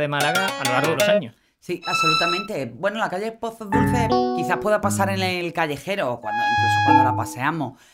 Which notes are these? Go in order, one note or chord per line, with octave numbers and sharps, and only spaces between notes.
F#5
A#4
C#4
C#4
A#2
G#3
E6
B1 G2 C#3 A5
B3 F#4
G#2
G#5
G#2
D#4 B4 A5